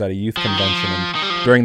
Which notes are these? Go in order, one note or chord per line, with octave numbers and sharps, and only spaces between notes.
F3
D#3
F3
D#3
G3
F3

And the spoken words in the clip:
at a youth convention, and during